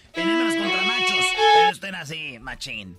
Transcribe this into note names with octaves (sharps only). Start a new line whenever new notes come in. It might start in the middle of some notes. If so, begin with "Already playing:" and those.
E4
F#4
A4 G#5